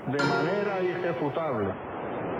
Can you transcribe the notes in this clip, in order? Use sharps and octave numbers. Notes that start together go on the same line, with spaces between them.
C3 F3 E4 F#4 A#4 G5 A5 F6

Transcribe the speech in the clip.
de manera irrefutable